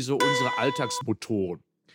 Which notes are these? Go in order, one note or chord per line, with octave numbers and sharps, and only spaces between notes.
B4